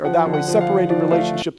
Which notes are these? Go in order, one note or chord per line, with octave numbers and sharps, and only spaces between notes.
F3 F#5
D3
F#5
F3
F5
D3
F3 D5
A3 F5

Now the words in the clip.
or that way, separating relationship